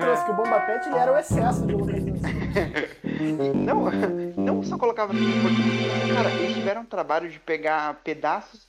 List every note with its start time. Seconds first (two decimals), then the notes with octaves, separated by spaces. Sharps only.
0.01 F4
0.44 F#4
0.92 E3
1.30 D1 C2 C#3 E3
3.03 D#1
3.19 D#3
3.39 C#3
3.53 G1
3.72 B1
3.92 G2
4.06 F3
4.37 G2
4.64 G1
5.07 A#2 A3 G4 C5 F#5 D6